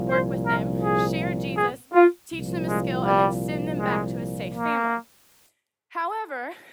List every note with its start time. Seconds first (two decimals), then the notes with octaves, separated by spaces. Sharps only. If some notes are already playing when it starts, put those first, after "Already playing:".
Already playing: C2 A#2 F3
0.09 C5
0.46 A#4
0.82 G#4
1.57 G#4
1.93 F4
2.31 C2 A#2 F3
2.69 G#3
3.05 G3
3.80 G#3
4.54 A#3